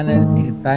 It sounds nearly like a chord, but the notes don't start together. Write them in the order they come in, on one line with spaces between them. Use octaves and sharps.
A3 G#2 D#3